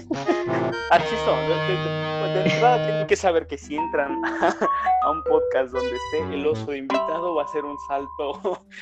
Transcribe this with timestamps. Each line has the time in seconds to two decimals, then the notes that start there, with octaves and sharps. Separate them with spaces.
0.14 C#3
0.26 F4 G#4 D#5
0.47 A2 C3 E3
0.72 A#4 G6
0.99 D#3 A#4
3.78 A#5
4.09 E4
4.64 C#6
4.86 F#5
5.02 D#6
5.26 B4
5.74 B4
5.94 B5
6.19 F#2
6.51 A2
6.90 G3 E5 B5 C6